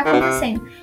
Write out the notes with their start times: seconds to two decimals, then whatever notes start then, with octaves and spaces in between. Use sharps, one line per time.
0.05 D#3
0.13 B2
0.20 C3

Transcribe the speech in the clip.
acontecendo.